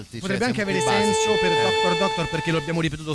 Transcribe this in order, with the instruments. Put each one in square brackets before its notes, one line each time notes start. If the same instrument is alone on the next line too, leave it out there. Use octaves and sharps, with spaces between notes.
[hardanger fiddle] A4 A5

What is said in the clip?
alti. cioè, potrebbe anche siamo avere basici. senso per Eh. Doctor Doctor perché lo abbiamo ripetuto